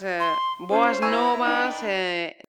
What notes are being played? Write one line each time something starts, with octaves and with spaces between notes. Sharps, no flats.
C6
C#4 F4 C5 C#5
B3 E4 G#5 A#5 C#6 E6
D4 D#4 B4 G5